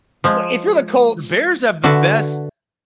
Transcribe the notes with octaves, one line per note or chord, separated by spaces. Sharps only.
F3 G#3
D3 F#4 B4 E5 A5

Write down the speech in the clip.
look, if you're the Colts, the Bears have the best